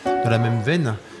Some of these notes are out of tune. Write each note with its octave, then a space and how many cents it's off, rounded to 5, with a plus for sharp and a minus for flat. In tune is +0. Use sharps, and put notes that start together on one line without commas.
C#4 +45 F#4 +0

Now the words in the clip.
dans la même veine,